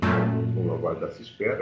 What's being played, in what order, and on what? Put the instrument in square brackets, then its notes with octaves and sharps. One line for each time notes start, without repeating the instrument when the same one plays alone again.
[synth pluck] F#2 A#2 A3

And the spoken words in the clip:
Vamos aguardar essa espera.